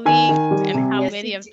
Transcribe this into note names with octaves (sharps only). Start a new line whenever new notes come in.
D#3 G#5
D#3
G3
C3